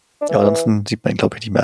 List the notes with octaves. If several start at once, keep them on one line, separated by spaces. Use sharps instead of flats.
D4
E3
F4
E3